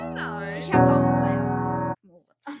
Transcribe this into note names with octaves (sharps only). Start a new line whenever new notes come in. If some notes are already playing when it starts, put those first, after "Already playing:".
Already playing: E2
E2 B2 F#3 C#4 F#4